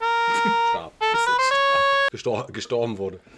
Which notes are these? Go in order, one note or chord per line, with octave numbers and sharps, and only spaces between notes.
A#4
A4
A#4
B4
C5
C#5